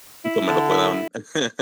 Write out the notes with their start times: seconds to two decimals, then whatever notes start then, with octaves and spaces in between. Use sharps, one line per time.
0.24 E4
0.47 D3
0.70 E4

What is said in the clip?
me lo puedan